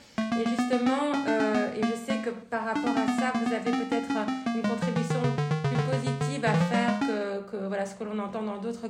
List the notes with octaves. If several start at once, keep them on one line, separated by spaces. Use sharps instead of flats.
A3
A#3
A#3
B3
B3
C4
C#4
D4
C#4
B3
A#3
A3
D4
C#4
C4
B3
A#3
A#3
B3
B3
C4
C#4
C#4
C4
A#3
G#3
F3
E3
D#3
C#3
D3
D#3
C#3
D#3
D3
C#3
C#3
D3
D#3
E3
F3
G3
G#3
C#4